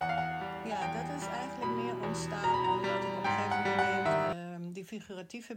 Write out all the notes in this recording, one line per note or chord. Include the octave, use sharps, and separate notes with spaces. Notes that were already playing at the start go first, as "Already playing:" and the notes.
E2 F#5
F5
F#5
G3
G#5
E2 G5
G3
B2 B5
E2
B2 A#5
B5
A#5
G3
G#2 G5
F#5
G3
F#5
D#3 E5